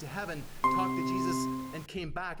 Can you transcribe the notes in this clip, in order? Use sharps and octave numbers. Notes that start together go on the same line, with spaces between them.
C3 C6